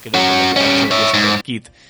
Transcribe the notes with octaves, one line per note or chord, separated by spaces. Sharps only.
C#4 F#4
G3 C#4
C#5 E5
G#2